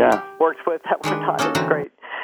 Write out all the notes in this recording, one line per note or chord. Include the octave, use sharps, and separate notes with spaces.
G4
D#3 G#3 D4 B4
A#3 C#4 D#4 F#4 A4
D3 E3 F#3 C4 F#4 A#5